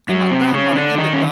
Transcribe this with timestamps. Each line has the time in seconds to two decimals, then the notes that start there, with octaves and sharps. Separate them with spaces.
0.09 F#2 F#3
0.31 C3 C4
0.53 C#3 C#4
0.76 D3 D4
0.98 D#3 D#4
1.13 C#4